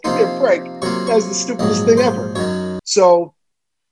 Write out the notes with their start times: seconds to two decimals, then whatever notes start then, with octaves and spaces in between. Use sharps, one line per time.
0.04 C3 F3 A#3 D#4 C6
0.82 C3 F#3 A#3 F4 C#6
1.07 C#6
1.59 A#1 G#2 F#3 D#5
1.97 C5
2.35 F#2 D#3 F#3 C#5